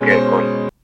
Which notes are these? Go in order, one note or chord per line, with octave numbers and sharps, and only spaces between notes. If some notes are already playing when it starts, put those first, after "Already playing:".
Already playing: B2 G#3 C#4
C5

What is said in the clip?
que con,